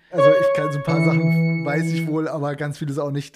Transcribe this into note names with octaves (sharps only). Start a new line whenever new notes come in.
C#5 C#6
E3 C#7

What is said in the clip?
Also ich kann so ein paar Sachen weiß ich wohl, aber ganz vieles auch nicht.